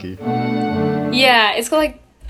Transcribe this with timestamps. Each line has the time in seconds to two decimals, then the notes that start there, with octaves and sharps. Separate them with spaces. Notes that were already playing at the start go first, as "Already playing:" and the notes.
0.21 B2 A3 D4 F#5
0.68 F#2 D3 A3 D4